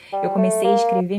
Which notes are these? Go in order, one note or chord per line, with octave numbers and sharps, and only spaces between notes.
G3
A3
A#3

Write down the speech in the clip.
eu comecei a escrever